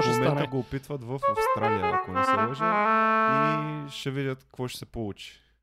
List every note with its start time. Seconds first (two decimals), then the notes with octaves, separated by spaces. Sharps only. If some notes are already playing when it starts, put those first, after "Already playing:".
Already playing: A4
1.23 C#5
1.37 A4
1.47 C5
1.63 G#4
1.69 A4
1.82 G#4
1.92 F#4
2.15 C4
2.27 C4
2.37 A3
2.60 A3
2.72 G#3
2.85 A3